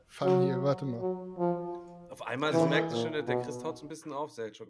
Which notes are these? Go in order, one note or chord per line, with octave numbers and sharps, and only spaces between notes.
F#3
F#3
F3
E3
A#2
B2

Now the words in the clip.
Fun hier. Warte mal. Auf einmal so Also- merkt ihr schon, der Chris haut so ein bisschen auf, Selchuk.